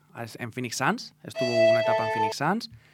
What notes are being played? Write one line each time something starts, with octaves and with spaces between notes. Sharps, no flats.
E5
A4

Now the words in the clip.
en Phoenix Suns. Estuvo una etapa en Phoenix Suns.